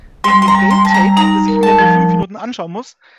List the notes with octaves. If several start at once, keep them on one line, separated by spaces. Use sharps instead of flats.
G3 C6
C6
A#5
G3
C6
G3 A5
A#5
D#4 A#5
A#4
A5
F3